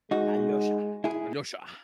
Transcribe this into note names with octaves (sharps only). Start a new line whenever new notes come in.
G#3 D#4 F#4
E4 G#4